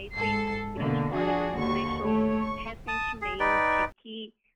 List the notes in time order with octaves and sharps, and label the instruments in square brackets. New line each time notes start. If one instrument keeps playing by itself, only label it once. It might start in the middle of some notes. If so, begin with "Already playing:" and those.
[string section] G#2 A4 C7
B2 D3 A#3
F3 D4 F#4 G#4
D#2 D3 C#6
A3 C#5
C#6
[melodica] A5 D#6
G#4
D#4 B4 D5 G5